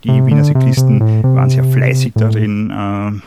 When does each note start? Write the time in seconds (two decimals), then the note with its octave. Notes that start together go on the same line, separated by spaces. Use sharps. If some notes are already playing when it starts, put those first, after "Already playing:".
0.08 C3
0.31 D3
0.55 C3
0.77 C3
1.00 A2
1.24 C3
2.16 A2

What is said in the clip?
Die Wiener Cyklisten waren sehr fleißig darin, äh,